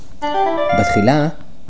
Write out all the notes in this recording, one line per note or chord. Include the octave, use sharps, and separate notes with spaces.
D4
G4
E4
D5
F5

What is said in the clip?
בתחילה